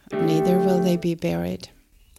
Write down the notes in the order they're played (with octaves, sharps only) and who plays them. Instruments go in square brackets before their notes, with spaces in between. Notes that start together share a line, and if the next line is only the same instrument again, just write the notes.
[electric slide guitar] D3 A3 [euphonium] G4